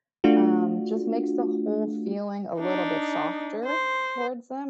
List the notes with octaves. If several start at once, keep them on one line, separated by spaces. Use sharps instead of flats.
A3 D4 F4 F#4
D4 D#4
C5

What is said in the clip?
um, just makes the whole feeling a little bit softer towards them.